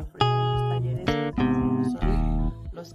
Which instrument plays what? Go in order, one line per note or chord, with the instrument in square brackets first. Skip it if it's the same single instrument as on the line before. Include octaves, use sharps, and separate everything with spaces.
[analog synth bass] B2 [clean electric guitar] G#4
[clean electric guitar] D3 A#3
[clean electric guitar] G#2 C3 [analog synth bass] B3
[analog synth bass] E1 [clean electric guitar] D#2